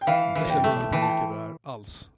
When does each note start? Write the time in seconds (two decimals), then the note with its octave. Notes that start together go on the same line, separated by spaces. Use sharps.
0.01 G5
0.07 E3 F5
0.35 E3
0.50 G5
0.64 A3
0.92 E3 G5
1.01 A5
1.09 G5